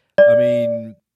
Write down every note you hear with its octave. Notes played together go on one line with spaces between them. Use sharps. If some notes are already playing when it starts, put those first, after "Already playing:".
D5